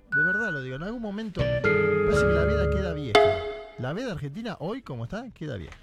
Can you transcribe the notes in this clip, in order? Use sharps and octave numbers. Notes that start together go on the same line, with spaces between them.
F#6
B1 B2 D#3 D5
G2 D#3 E3 G#4 A4 F6 C7
D2 G#2 C#3 D5 F6
G#4 E5 F5